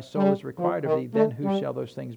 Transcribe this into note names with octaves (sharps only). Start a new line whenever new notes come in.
G3
F3
D#3
A3
G3